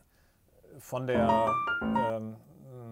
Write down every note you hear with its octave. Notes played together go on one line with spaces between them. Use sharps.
F1
A#5
D6
F6
A1
A#5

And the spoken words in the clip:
von der ähm,